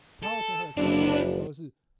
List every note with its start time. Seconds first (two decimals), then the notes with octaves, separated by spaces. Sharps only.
0.23 A4
0.77 F#1 C4 D4 E4